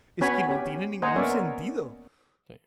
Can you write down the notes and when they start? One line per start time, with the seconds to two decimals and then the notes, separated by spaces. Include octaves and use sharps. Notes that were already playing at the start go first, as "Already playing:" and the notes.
0.21 B3 C#4 F#4 C#5 G#5 B5
0.49 C#4 G4
1.02 A#3 C5 D#5 F#5 G#5 A#5
1.16 B3 C#4 A#4 C#5 D5 E5